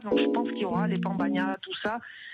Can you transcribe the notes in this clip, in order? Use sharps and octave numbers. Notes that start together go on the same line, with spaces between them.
A#3 C#4 D4 F4 G#4 B4
F3 A#3
G#3 C#4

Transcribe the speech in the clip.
Donc, je pense qu'il y aura les Pambagna, tout ça.